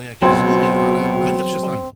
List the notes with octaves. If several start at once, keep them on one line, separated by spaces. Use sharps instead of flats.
C#2 B2 F#3 C4 C6 G#6